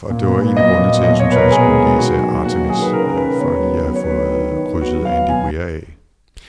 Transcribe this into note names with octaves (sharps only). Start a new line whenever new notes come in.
A#2
B3
A#2
F#3 D#5
A#2
F#3
B2 D#5
B2 C#5
B4
B2 A#4
B3 G#4
G#3
G#3
D#3 F#4
F#3
A#3
F#3 F#4
D#3
G#4
D#3 B4
C#3 A#4
C#3
B4
C#3
B3 C#5
F#3
F#3
B3 B4
C#5
B3 B4
D#3
D#3
D#3
D#3
B3 F#4
F#3
F5
F#3
B2 G#5